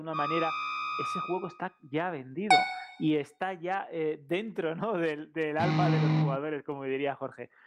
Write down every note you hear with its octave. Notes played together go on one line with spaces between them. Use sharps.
D6 D#6
F#5
A2 D#3